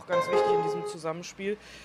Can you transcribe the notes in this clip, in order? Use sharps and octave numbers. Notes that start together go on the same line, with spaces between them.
C5
G#4